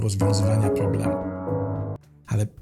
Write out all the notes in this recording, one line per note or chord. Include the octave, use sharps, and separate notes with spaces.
F#2 B4
C#5
F#2 G#4
B4
A#4
F#2 C#5
G#1 B4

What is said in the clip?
rozwiązywania problemu. Ale